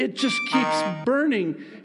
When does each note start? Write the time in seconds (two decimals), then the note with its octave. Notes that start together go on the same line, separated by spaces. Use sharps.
0.19 D6
0.53 D#3 D#4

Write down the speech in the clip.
It just keeps burning.